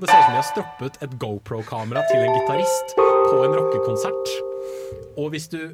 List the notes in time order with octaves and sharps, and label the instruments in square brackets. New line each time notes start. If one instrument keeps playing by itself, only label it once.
[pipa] D5 F#5 A5 B5
[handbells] E5
G4
A5
A5
C5
[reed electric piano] G4 A4 A#4 C5 C#6 D#6